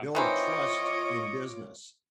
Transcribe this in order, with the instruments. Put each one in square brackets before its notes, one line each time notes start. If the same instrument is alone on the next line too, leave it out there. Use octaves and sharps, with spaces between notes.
[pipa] D#3 E3 C4 [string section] F4 C#5 D6 [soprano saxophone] D#5 [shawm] C#6